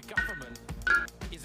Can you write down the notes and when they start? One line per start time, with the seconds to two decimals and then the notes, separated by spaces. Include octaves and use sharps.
0.17 F#6 A#6
0.87 F#6
0.90 F6 G#6